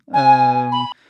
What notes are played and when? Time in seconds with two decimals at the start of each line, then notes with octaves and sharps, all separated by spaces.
0.13 G#5
0.72 B5